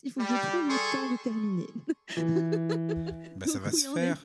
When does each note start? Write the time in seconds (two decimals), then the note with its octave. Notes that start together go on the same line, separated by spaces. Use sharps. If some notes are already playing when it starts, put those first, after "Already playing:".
0.20 G3
0.69 G#4 A4 C6 C#6
2.17 E3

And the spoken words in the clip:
Il faut que je trouve le temps de terminer. Bah, ça va oui, se faire.